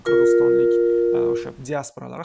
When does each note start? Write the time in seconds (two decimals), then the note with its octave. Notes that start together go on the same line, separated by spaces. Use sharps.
0.06 F4 A#4